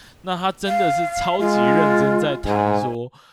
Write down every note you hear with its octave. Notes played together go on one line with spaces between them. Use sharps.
F5
G#3 F4
G#2 G#5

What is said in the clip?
那他真的是超级认真在谈说，